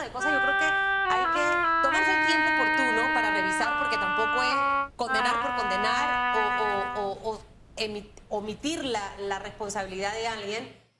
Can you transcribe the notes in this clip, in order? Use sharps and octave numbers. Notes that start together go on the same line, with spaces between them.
G4
F#4
E4
F4
E4
D#4
D4
C#4
C4
B3
A#3
B3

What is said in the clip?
de cosas. Yo creo que hay que tomarse el tiempo oportuno para revisar, porque tampoco es condenar por condenar o, omitir la, responsabilidad de alguien,